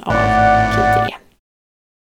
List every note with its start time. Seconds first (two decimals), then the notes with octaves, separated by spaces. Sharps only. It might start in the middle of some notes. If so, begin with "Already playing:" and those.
0.10 G#1 A2 D5 F#5